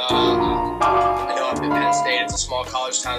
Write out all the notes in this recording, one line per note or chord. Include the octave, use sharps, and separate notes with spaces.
A#1 F4 F#4 A5
A#5
F#4 D5 F5 G#5 A5 D6
D2
F5 B5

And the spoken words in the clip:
Um, I know up at Penn State, it's a small college town.